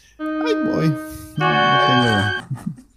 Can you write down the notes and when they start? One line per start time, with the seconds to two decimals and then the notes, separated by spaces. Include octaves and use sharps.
0.20 D#4
1.41 F#4 D5 G#5 G6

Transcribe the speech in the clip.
Ay, voy. No, no tengo.